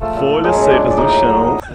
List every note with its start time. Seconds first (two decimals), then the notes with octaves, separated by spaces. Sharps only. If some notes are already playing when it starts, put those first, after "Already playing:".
Already playing: F3 A3 F4 A4
0.17 A#2
0.44 F#3 G#3 G#4
0.57 C#4 C#5
0.70 A#2 D4 D5
0.91 D5
0.97 A2 D#4 D#5
1.24 F#3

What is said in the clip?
folhas secas no chão.